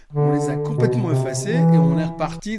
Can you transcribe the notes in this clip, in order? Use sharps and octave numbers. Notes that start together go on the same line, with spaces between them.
D3
B2
C3
E3